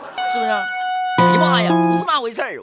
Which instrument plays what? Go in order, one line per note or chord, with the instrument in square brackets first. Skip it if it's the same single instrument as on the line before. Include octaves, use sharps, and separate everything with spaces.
[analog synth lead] F#5
[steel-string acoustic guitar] F3 [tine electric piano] B5
[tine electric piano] E4 [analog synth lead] G#5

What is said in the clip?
是不是？哎呀妈呀，不是那回事儿！